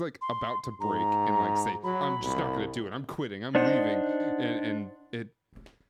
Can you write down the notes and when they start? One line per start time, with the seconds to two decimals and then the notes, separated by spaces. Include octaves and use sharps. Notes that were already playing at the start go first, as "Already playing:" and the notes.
0.21 C6
0.80 G#2 A#5
1.84 F#3 B5
2.21 C2
3.55 D4 D#4 C5 F#5